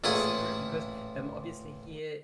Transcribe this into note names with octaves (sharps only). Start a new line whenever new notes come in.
A1 A#2 G#4 F#5 C#6 D#6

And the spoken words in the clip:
this spirit because um, obviously here